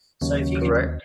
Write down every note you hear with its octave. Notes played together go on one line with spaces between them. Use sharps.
D#2 C#3 F#3 C#4